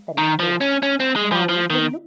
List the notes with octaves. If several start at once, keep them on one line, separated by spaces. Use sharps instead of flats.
D#3
F3
C#4
C#4
C4
G#3
F3
F3
D#3